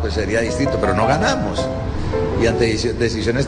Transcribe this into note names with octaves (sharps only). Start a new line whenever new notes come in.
F#2
B3
D#3 B4 D#5
D#4 C5 E5
C3 D#5 F#5
A3 E5 G5
D#3 D#5 F#5
D#4
C3 C5 E5
A3
D#3
B3 A4 C5
C3 G4 B4
F#3 F#4 A4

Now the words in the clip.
pues sería distinto, pero no ganamos. Y ante decisiones